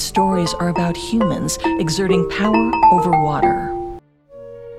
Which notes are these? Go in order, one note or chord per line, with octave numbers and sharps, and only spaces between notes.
A5
A4 C5
C6
F4 A#5
C5 C6
E4 A#5
G4 A#4
C6
E4 A#5
A#5
A5
A#4
G5
F4 G5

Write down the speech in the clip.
stories are about humans exerting power over water.